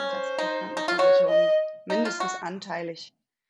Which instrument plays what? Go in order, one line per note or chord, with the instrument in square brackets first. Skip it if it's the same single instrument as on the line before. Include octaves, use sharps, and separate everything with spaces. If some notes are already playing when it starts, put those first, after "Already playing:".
Already playing: [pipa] C#4
[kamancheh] C5
[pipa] D#4
D#4
F4
[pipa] F#4 [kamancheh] C#5
[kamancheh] D#5
[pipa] D#4
F4
F#4